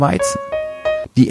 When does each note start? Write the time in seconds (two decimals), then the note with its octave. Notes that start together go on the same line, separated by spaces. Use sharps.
0.19 C#5
0.52 D#5
0.85 D#5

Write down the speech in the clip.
Weizen. Die